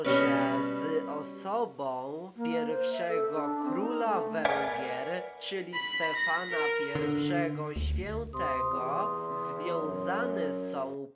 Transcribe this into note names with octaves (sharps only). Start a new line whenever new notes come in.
B2 G3 C#4 B4
A#3
C5
E5
A4
D4
C4
D#4
A3
A#4 B4 D5 E5 F#5 G#5
B5
A#6
A#4
D3
D2
C3 C6 D#6
E2
F#2